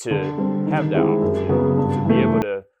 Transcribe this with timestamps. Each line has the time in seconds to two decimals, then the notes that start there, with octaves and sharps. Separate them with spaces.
0.11 D3
0.38 G3 C4
0.66 D#3
0.94 G#3 C4 E4 G4
1.22 F#2
1.49 C#3 F#3 B3
1.77 G2
2.05 E3 A3